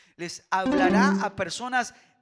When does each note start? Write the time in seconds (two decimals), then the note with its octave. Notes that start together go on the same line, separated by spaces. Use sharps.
0.66 C4
0.72 D4
0.78 C#4
0.84 F4
0.90 G3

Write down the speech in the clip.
les hablará a personas